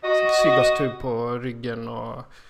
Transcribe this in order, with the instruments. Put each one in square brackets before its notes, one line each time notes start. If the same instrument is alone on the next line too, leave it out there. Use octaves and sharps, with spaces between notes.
[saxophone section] F#4 D#5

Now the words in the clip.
syrgastub på ryggen och